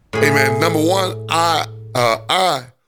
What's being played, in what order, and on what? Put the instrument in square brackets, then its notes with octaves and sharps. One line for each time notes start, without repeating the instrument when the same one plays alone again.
[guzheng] A2 G#4 B5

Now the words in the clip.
Amen. Number one, I, uh, I